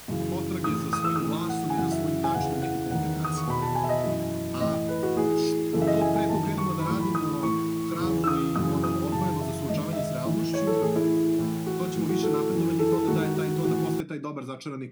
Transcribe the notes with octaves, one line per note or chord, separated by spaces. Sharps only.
F#2 C#3 E3
A2 E3 D#6
D#6
E6
D#6
A2 E3
F#5
G#5
F#2 C#3 E3 F#5
E5
G#5
E2 C#3 E3 F#5
F#5
E2 D#3 F#5
D#6
C#6
E2 B2 B5
A5
G#5
E5
D#5
F#2 E3
A2 E3 D#5
B4
F#4
A2 E3 G#4
F#2 C#3 E3 A4
E5
D#5
G#5
G#5
F#2 D#3 A5
C#6
B5
A2 E3 C#6
B5
D#6
A2 E3 C#6
E2 C#3 E3
E6
D#6
F#2 C#3 E3 D#6
D#6
F#2 C#3 E3 A5
E5
G#2 D#3 D#5
E5
D#5
A2 E3
C#5
A4
A2 E3 G#4
E4
A2 E3
F#4
A2 E3
F#4
A4
F#2 E3
A4
A4
G#2 D#3 F#4
F#4
F#4
A2 E3 F#4